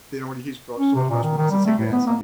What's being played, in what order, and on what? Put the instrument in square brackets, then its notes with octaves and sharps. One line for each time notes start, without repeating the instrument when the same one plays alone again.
[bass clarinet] C#4
C3
A#2
D#3
D#3
G3
A3
A2
B3
A#3